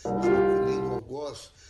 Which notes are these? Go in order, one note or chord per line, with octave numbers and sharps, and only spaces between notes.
C2
F4
G4